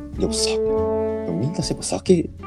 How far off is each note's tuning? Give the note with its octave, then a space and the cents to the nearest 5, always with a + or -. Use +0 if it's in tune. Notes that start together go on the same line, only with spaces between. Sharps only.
A3 -5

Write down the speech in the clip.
やっぱさ、でもみんなやっぱ酒、